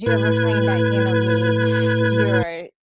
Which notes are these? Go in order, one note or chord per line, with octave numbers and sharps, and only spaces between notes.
A2 B4 G#6